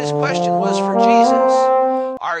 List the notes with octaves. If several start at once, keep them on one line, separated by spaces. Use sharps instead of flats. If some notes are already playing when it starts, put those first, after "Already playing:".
Already playing: D3
F3
G3
A#3
C4